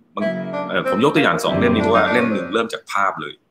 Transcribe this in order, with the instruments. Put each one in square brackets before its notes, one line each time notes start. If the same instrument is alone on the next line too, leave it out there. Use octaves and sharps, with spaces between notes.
[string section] C#3 F#3 A#3 [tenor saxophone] E4
[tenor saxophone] D4
C4
A#3
[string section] F#2 D3 G3 C4 [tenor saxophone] E4
[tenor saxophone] D4
D#4
D4
C#4
C4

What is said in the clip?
บางเออผมยกตัวอย่างสองเล่มนี้เพราะว่าเล่มหนึ่งเริ่มจากภาพเลย